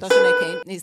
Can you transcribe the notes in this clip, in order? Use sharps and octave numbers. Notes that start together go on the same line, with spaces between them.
B4